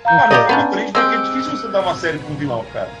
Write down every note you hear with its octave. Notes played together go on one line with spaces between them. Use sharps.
F5 A#5 G6
G4 D5 D#5
B3 C#4 D4
G#3 C4 G4 E6